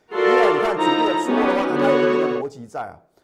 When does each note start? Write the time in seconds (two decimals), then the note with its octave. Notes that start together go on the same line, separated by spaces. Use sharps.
0.13 F4 F#4 A4 A#4 D5 C6
0.76 F3 D#4 E4 A4 A#5
1.27 B3 C#4 D#4 F#4 G4 B4
1.73 D3 B3 F#4 C#5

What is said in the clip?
因为啊，你看主力的出货的话呢，它有一定的逻辑在啊。